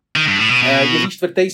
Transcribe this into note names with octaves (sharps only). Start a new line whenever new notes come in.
D#3
G2
A2
B2
B2